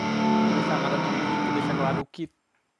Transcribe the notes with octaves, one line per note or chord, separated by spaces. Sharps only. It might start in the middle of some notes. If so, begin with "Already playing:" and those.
Already playing: A2 F#3 A3 D4
E3 G3 C4 D#4
G#3 B3 D4
F2 C3 E3